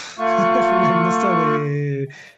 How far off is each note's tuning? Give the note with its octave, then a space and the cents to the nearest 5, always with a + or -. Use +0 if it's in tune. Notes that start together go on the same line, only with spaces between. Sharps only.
A3 +40 F4 +25 C#6 +10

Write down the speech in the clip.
la industria de,